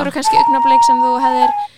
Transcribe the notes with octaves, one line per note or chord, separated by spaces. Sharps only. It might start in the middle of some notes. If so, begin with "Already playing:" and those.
A5
A#5
A#5
A5
G#5